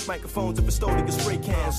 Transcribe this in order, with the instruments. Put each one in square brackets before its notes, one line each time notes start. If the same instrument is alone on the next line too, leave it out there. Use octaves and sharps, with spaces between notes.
[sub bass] G#1
[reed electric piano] A2
[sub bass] G2 [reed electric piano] B2 D#3 G4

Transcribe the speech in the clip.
Microphones are bestowed to custodial spray cans.